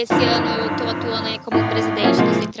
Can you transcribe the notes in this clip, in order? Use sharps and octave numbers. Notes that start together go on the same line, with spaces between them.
G1 F2 G#2 D3 E3 F3
G#1 A2
F3 F#3 A#3 C#4 E4
A2 C3 E3 F3 G#3 A#3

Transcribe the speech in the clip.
esse ano eu estou atuando aí como presidente do centro